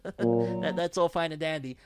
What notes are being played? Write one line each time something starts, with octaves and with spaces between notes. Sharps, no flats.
A#2 F#3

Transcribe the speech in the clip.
that that's all fine and dandy.